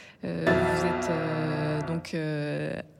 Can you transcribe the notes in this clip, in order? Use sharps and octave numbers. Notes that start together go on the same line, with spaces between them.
B1 F2 F#3 E4 A6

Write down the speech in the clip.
Euh, vous êtes euh, donc euh,